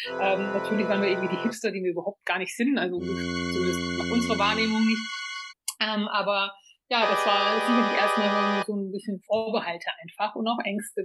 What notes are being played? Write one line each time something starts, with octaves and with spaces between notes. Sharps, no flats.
F2 C3 B4
F2 C#6 F#6 C7
G4 G#4 B4 D5 D#5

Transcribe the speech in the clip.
Ähm, natürlich waren wir irgendwie die Hipster, die wir überhaupt gar nicht sind, also zumindest nach unserer Wahrnehmung nicht. Ähm, aber ja, das war sicherlich erstmal so ein, so ein bisschen Vorbehalte einfach und auch Ängste